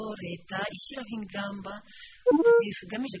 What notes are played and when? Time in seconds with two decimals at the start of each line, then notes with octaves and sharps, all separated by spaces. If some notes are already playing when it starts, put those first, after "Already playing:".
2.27 B4
2.32 D4
2.38 E4
2.44 A#4